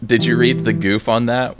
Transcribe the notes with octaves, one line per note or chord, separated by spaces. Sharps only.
E3 G3
E3